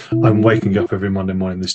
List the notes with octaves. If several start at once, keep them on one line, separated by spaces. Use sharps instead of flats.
B2 E4
G3
B2
G3
F4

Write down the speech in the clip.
I'm waking up every Monday morning, this